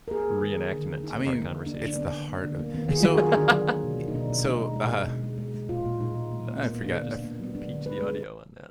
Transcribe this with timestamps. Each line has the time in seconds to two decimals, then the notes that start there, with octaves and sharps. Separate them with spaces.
0.08 A#4
0.11 A#3 G#4
0.28 A#3
0.42 D#3
0.58 A#3
0.73 D3
0.89 D3
1.04 D3 D#4
1.20 A#3
1.36 D3
1.51 D3
1.66 A#3 D4
1.82 D3 D4
1.97 D3 B3
2.13 D3
2.28 A#3
2.44 D3
2.59 A#3
2.74 D#3 B3
2.90 D#3 G#4
3.00 F4
3.06 D#3 F#4
3.14 G#4
3.21 F#3 A#4
3.37 D3 D4
3.52 F#3
3.67 A#3
3.84 B2
3.99 A#3
4.08 D#4
4.14 B2 D4
4.30 B2
4.45 G#3 D#4
4.61 G#3
4.76 G#3
4.92 G#3
5.08 B2
5.23 G#3
5.38 G#3
5.54 G#3
5.69 A#2 F4
5.85 A#2
6.00 G#3 D#4
6.15 G#3
6.32 A#3
6.47 A#3
6.62 A#3 B3
6.77 B2
6.86 D4
6.93 D3 B3
7.09 A#3
7.24 A#3
7.40 F#3 B3
7.55 G#3 D4
7.71 D3
7.86 G#3 B4
8.01 G#3